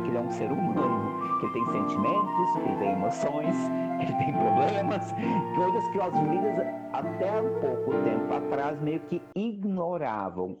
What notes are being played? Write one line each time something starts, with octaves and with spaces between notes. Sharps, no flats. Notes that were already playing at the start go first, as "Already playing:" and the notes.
Already playing: A2 F3 A#3 F4
F5
G5
F5
G5
E3 G3 C4 F4 A#4 C6
C6
D6
C6
C3 F3 A#3 D4 D6
C6
A#5
E3 A3 C4 E4 A5
G5
A5
F5
E5
C3 F3 C4 E5
E5
F5
F5
G5
A2 F3 A3
A#2 F3 A#3 A#5
A#2 G3 D4 A4 G5
E5
A2 F3 A3 E5
A4
A#4
A4
C3 G3 D4 F4 A#4